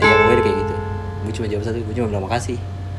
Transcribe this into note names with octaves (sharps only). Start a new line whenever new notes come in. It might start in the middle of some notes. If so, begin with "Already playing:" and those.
G#3 A4